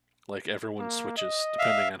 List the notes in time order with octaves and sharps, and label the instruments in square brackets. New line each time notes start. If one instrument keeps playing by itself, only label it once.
[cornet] A#3
D#5
[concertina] E5 F5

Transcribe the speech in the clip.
Like everyone switches depending on